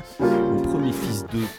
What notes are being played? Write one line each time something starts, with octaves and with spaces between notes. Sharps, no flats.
C#3 G3 A#3 C#4 F4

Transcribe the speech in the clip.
Au premier fils de.